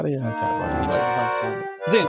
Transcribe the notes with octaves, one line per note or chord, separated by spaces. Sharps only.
A#3 D#4
D#2 A2 D3 C4 D4 A5
F#4 A#4 C5 D5 F#5
G4
B4 D5 F5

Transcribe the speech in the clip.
ريال تعبانين ماشي. نظام كامل. زين. إن